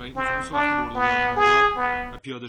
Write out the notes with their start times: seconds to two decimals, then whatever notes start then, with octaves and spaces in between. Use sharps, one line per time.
0.16 C4
0.53 D4
0.95 B3
1.36 G#4
1.77 B3